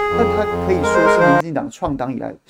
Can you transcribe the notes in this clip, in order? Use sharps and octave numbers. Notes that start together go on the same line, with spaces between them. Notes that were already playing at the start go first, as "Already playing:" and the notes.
Already playing: G#4
F2
F2
G#3 A#4
C5
A#4
F3 C5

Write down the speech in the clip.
但他可以说是民进党创党以来